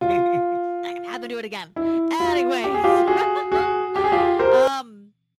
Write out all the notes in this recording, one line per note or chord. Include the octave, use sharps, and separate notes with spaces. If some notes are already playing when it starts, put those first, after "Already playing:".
F4
E4
F4
G4
G#4
F4 G4
F#4 G#4
F#4 G#4
G4
G#4
F4 G4
A#4 C5